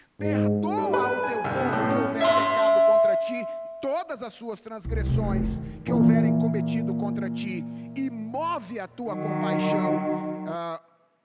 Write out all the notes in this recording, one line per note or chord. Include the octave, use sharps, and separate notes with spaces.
G#2
G3
B4
G#5
C2
B3
A2
C#4
E5 C6
C2
F1 C3
D#3
A#2 E3 A#3
D#3 F#3